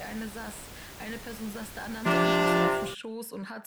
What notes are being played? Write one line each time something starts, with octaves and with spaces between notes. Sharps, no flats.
C3 F3 D4